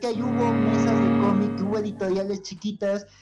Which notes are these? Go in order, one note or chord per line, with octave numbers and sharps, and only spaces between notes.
G#2 C#3 A#3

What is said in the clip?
que ahí hubo mesas de cómic, hubo editoriales chiquitas,